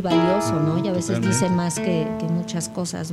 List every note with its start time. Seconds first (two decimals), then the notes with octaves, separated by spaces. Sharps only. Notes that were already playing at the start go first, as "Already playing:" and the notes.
0.10 E4 G#4 A#4 D5
1.23 A#4 G5
1.77 A3